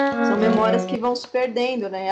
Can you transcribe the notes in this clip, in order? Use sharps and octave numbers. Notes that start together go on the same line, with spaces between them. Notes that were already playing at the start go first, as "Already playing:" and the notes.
Already playing: C#4
A#3
F#3
F#3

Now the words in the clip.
São memórias que vão se perdendo, né?